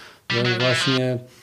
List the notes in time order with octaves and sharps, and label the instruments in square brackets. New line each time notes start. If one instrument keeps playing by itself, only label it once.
[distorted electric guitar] G3
F#3
F3
E3
F3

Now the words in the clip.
że właśnie